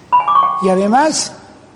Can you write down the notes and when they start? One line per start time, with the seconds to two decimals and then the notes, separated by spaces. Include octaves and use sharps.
0.13 B5
0.20 G#5
0.28 D6
0.35 C#6
0.43 G5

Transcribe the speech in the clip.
y además